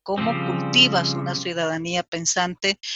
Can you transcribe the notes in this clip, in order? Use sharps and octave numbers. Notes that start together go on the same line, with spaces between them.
C#3 F3 G3 C4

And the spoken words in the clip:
¿Cómo cultivas una ciudadanía pensante